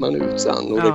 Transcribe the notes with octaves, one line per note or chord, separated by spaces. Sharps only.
G#2 C4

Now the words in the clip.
man ut sen. Och det Ja.